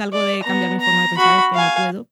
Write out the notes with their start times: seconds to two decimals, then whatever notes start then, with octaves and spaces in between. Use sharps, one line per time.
0.13 D5
0.43 B3 A#5
0.80 A#5
1.17 F#4 B5
1.54 F5 G#5